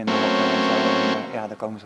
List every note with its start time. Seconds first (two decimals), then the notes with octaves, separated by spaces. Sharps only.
0.07 F#3 A3 A#3 C4 C#4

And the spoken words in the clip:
in de hokken en zo. En eh, ja, daar komen ze